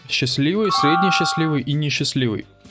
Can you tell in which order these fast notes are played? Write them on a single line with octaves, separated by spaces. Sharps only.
E6 C#6 G5 D6 F6